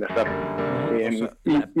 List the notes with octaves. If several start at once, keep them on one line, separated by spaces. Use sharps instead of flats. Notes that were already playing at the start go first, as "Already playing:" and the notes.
F#2
D3 G3 A#3
F#2
D3 G3 A#3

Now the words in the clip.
de hacerlo. Em,